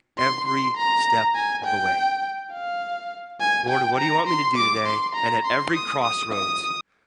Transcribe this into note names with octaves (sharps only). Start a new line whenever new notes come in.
C6
C6
A#5
G#5
G5
F5
G#5
G5
A#5
C6
D6
C6
A#5
C6
D#6
D#6
D#6